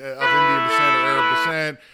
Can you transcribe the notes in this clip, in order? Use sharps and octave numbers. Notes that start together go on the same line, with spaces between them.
A3 E4 B4
A4
B4